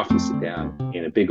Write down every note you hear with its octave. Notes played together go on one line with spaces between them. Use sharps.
F2 A3 C4
D3
D2
C3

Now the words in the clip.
if you sit down in a big